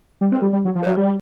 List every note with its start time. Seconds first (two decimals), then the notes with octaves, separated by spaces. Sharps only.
0.21 G3
0.32 C4
0.42 G3
0.53 G3
0.65 F#3
0.75 F3
0.86 F#3
0.97 G3